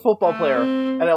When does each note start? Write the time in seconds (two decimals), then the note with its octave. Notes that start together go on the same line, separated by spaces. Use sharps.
0.23 A3
0.54 C4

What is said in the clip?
football player, and they're